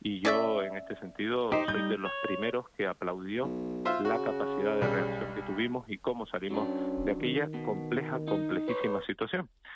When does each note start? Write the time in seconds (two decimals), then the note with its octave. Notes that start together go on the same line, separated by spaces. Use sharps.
0.25 C#4 D5 E5
1.52 D#4 G4 C5
1.68 G3 D#4 D#5 G6
2.05 C#5
3.43 B1
3.85 F4 C5 E5
4.05 C#3 F#4
4.81 B1 G3
6.51 F#3 C#4 D4
7.20 D#3
7.54 B2
8.28 D#4
8.68 B4 C#5